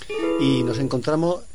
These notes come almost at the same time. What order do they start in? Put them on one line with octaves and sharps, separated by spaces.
G#4 A4 E4 B4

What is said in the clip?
y nos encontramos